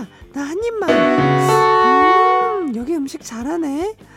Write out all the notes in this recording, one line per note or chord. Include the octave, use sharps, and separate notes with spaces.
B3 D4 E4 F#4
C#3
A4